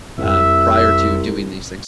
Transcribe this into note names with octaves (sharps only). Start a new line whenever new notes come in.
C2 F2 E5